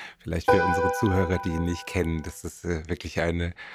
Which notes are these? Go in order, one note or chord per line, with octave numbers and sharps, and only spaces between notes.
B4 G5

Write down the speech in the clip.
Vielleicht für unsere Zuhörer, die ihn nicht kennen, das ist äh, wirklich eine,